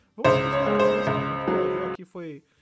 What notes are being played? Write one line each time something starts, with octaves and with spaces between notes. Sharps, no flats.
C#2 C5
C#5
G#3
C5
C#2
F#3